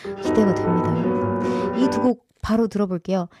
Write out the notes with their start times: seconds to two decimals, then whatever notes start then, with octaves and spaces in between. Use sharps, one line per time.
0.04 G3
0.24 B3 D#4 F#4 A4
0.43 G3
0.63 B3 D#4 F#4 A4
0.83 A#2
1.03 F#3 B3
1.22 A#2
1.42 F#3 B3
1.62 G3
1.81 B3 D4 G4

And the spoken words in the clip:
기대가 됩니다, 여러분. 이 두 곡 바로 들어볼게요.